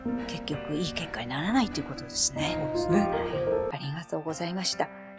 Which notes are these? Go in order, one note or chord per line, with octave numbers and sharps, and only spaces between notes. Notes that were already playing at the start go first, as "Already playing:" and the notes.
A#3
D4
D#4
F4
F4
G4
A#4
C5
A#4
A4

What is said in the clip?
結局いい結果にならないということですね。そうですね。はい。ありがとうございました。